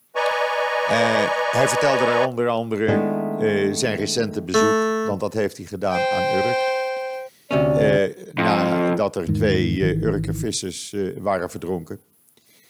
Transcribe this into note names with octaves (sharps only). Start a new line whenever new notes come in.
B4 D5 D#5 G#5 A#5 C#6
D#3 G#3 A3 B3 D4 E4
A3
C5 G5
D2 C3 C#4 D5
F2
E2 G#2 D#3
G#1 D#3 E3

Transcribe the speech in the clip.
hij vertelde daar onder andere zijn recente bezoek, want dat heeft hij gedaan aan Urk. Nadat er twee Urkervissers waren verdronken.